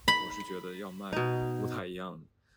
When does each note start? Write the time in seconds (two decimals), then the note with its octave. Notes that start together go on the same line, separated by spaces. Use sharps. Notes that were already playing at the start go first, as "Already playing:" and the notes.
0.08 B5
1.13 B2 D#4